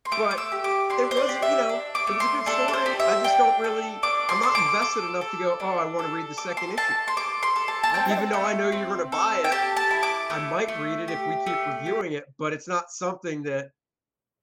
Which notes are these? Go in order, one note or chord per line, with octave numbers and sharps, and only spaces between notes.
C6
A3 D6
D6
E6
G4
D6
D4 C6
C5
D5
G4
E5
D4
D6
A3
C6
D4 A4
A4
C5
G4
E5
D4 G5
A4
D4 D6
C6
A4 C6
D6
A4 D6
A4
D4
A4
A4 D6
C6
A4 A5
C6
A4 D6
C6
A4
A5
A5
C4 G5
A3
C4
A4
G5
G4 A5
A5
E4
D6
A3
A3
G4
A3
G4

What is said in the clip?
But it wasn't, you know, it was a good story. I just don't really. I'm not invested enough to go. Oh, I want to read the second issue. Okay. even though I know you're going to buy it, I might read it if we keep reviewing it, but it's not something that